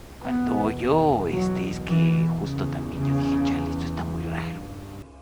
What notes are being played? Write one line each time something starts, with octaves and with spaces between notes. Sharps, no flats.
E2 B2 B3
F#3
E3
E2 C#3
C#3
G2